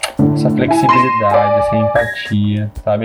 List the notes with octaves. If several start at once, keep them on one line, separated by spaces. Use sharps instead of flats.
A2 D3
E4 G#5
C6 A#6 D#7 E7
D5 G#5
G#6 A#6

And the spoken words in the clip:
essa flexibilidade, essa empatia, sabe?